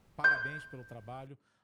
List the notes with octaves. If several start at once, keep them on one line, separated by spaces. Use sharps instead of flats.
G6